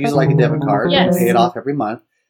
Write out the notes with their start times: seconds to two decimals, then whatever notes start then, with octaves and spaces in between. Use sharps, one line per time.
0.04 A#3
0.15 D#3
0.26 C#3
0.38 D#3
0.50 D#3
0.61 C#3
0.73 C#3
0.85 F3
0.96 F#3
1.07 F3
1.42 F3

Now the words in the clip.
Use it like a debit card and pay it off every month.